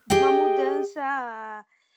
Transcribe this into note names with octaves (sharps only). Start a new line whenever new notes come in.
G4 G#4 D#5 G5